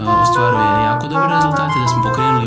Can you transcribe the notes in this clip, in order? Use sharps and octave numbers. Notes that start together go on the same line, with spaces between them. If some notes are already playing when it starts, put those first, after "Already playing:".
F4
B4
D4
C#4
D4
C#4
C6
E4
C5
A4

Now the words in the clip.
ostvaruje jako dobre rezultate, da smo pokrenuli